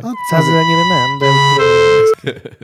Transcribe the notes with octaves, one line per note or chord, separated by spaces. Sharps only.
B5
C#3 B5
A4 C5